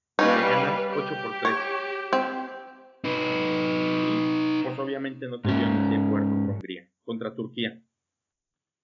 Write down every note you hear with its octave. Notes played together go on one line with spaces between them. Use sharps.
G3 C#4 D#4 B4 F5
G4
C#5
C4
D#4 B4
G#2 C#4